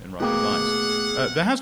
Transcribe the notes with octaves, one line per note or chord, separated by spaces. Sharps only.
B2 A3 A#3 G#4 F#5 G5 D6